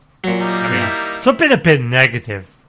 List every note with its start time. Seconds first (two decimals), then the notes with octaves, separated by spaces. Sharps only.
0.24 A#2 F#3
0.40 G3 A#3 D#4
0.82 E4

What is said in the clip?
I mean, so I've been a bit negative